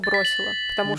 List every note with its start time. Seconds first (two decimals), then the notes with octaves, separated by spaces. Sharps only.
0.04 A6
0.14 B6
0.25 F#7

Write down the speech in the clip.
бросила, потому угу.